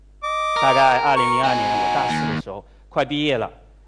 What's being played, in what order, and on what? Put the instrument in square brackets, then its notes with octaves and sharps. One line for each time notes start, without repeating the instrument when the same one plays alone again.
[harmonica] D#5 D6
[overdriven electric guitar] A#4
[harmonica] A#4 C#6
[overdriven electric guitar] D#4 F#4 [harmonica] G#5
[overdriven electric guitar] D#2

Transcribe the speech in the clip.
大概二零零二年，我大四的时候，快毕业了，